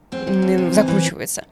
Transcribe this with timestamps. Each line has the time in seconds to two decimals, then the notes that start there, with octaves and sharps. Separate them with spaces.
0.12 E2 C4
0.27 C3
0.42 E2
0.58 C3
0.74 E3
0.88 E3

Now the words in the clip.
закручивается.